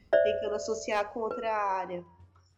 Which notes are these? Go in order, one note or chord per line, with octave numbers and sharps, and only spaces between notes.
C5 D5 E5
B4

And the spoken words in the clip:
tentando associar com outra área.